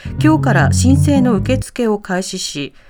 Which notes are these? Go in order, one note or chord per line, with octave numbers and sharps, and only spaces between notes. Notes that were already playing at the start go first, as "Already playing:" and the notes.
E1
C3
C#3
F#2
D3
G3
G#1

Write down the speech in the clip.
今日から申請の受付を開始し、